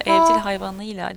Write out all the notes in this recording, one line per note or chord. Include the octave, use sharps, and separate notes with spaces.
E4